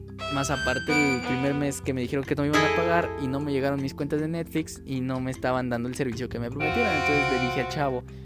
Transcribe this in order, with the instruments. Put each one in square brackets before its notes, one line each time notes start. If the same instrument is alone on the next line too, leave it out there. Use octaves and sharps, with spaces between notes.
[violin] E5
G6
B3 D7
B3
[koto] E4 G#4 A4 D#5
[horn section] C4 F4 F#4 [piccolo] D7